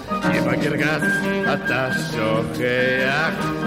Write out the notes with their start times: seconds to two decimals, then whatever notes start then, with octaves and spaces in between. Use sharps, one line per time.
0.22 E2 D3 F#3 D#4 F5